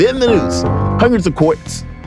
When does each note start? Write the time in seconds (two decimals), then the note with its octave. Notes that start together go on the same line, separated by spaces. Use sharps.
0.27 F2
0.64 G1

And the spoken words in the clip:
In the news, hundreds of courts